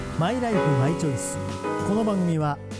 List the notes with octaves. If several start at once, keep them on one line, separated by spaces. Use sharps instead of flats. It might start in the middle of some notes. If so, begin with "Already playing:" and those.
Already playing: F2 F3 B3
F#3 C#4 G#4 B4
D#3 G#3 D#4 G#4 B4